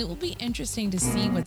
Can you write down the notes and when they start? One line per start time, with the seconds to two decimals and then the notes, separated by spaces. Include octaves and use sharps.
1.02 B2
1.05 A#3
1.07 G#3